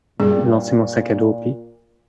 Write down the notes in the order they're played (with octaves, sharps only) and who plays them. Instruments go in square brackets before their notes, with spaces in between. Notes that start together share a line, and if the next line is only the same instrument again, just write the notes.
[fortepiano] G2 [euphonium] A#2 [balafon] G#4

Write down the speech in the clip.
lancer mon sac à dos, puis